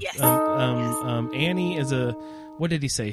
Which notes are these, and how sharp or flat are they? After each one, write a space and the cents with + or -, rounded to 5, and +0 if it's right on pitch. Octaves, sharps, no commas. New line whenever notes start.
D#4 +0 A4 +0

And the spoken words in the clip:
Yes. Um, um, Yes. um, Annie is a what did he say?